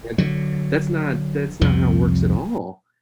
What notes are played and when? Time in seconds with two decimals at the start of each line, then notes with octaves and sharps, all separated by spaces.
0.18 D3 F#3
1.61 C2 F2 F3